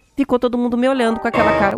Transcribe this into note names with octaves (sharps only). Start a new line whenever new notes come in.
D4 D#4 G4
E2 C3 D#3 E3 G#4 A#4 C5 C#5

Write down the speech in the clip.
Ficou todo mundo me olhando com aquela cara.